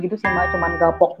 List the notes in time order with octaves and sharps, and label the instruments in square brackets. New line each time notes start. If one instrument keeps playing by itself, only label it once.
[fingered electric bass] D1 D#2 [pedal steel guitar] G4 [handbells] B5 G#6 C7 [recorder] A#6